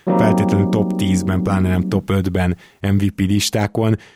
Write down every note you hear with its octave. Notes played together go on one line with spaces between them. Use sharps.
F#3 G3 A#3 C4 D#4 G4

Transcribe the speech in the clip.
feltétlenül top 10-ben, pláne nem top 5-ben MVP listákon,